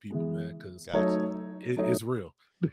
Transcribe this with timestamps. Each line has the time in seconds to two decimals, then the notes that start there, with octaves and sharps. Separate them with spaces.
0.10 E3 G#3 B3
0.93 F#3 A3 D#4 A4 C#5
1.76 F#3 A3 D#4 A4 C#5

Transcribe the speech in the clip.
people, man, because Gotcha. it, it's real.